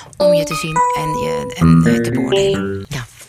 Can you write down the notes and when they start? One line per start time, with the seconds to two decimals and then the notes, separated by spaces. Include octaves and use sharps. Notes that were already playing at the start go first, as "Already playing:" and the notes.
0.20 D4
0.51 D#6
0.76 B4
1.61 E2
1.86 A#2
2.12 C3
2.32 G3
2.54 G2